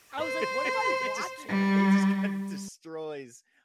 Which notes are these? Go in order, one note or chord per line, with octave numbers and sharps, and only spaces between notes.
C5
G3